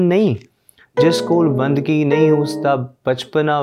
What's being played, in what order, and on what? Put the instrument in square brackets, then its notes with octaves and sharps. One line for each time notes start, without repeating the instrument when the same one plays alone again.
[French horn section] A#2 G#3 [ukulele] B4
[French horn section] D3 G#3 D#4 [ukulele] A#4